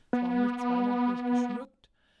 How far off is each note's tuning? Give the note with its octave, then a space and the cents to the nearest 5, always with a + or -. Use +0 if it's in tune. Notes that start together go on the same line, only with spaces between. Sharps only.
B3 -15